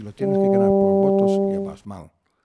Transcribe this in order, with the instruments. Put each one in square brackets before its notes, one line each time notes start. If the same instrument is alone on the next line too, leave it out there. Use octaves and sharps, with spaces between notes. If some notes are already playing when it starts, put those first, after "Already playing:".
[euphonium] G3